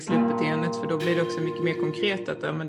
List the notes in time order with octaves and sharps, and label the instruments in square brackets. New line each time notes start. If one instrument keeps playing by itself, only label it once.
[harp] G2 A#2
[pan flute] F4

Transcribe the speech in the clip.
slutbeteendet, för då blir det också mycket mer konkret att ja, men